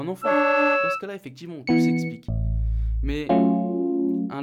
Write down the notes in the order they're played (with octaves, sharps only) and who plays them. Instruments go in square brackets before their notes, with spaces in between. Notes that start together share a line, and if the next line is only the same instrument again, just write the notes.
[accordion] D4 [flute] C#5 [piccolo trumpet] E6
[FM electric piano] E3 B3 C#7
A1
F#3 A3 C#4 F4